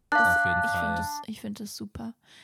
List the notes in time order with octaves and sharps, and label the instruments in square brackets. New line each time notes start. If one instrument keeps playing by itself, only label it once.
[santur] D4 [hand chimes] F5 F#6